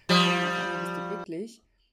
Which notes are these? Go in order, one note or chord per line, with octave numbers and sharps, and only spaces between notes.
F3 G3